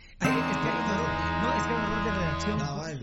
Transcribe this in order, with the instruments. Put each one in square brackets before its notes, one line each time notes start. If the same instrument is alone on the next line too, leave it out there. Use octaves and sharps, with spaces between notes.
[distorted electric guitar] E2 [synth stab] D3 C4 E7 [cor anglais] G#3 [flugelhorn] D#4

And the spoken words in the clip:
Ay, es que hay Dame un más. error, no, es que hay un error de reacción. Cabal.